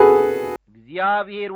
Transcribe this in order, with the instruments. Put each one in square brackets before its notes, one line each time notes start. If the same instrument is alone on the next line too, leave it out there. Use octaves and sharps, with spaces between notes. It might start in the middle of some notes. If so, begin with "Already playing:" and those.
Already playing: [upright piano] F#4 G#4 A4 B4